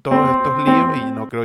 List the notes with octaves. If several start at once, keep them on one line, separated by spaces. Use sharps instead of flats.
C4
C4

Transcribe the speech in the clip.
todos estos líos y no creo